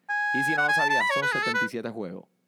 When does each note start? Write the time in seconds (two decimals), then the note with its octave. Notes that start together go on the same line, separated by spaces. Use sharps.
0.09 G#5
0.58 F#5
0.68 G#5
0.79 A5
0.90 A5
1.00 B5
1.11 C#5
1.22 B4
1.32 G#4
1.43 A4
1.54 B4